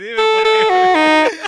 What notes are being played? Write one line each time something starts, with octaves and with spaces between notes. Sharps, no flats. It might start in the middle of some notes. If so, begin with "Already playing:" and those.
A4
A4
F#4
D#4